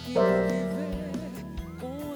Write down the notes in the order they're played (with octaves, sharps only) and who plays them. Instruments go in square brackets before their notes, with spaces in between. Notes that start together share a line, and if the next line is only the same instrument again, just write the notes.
[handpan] F#3 G3 A#4 C5 D5 E5